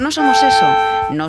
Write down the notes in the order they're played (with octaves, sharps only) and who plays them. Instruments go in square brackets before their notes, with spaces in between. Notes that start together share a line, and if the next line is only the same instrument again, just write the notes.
[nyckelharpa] A4 G5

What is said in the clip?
no somos eso, no